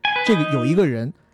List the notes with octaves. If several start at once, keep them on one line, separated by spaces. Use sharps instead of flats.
G#5
B4
D#4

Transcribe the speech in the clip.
这个有一个人